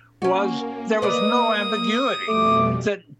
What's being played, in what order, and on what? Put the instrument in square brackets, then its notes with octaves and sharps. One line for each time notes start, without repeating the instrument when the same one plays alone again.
[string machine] A#3 [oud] C#4 F#4
[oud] B4 D5 D#5 [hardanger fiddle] D#6
[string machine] F2 B2 G3 [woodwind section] A3 D6